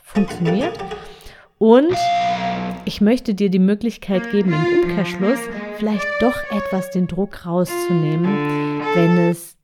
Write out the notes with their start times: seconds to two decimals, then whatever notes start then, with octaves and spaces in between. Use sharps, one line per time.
0.15 F3 C#4 A4 C#6 D#6
0.28 A#1 F#5 C6
0.45 F2 G#2 G3 A#3 A4 F#5
0.61 C#3 A#3 G#4 G#5 D6
0.79 F#3 G4
0.91 F#4 G#4
1.91 B1 F5
4.12 A#3
4.48 F4
4.85 F3
5.21 A#3
5.52 G#3
5.95 D5
6.45 C#5
7.67 F4
8.23 D3
8.82 A4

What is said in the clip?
funktioniert. Und ich möchte dir die Möglichkeit geben, im Umkehrschluss vielleicht doch etwas den Druck rauszunehmen, wenn es